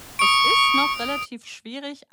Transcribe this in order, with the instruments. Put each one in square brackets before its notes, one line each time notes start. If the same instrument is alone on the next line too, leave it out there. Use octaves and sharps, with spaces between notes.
[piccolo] C#6 [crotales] D#6 D7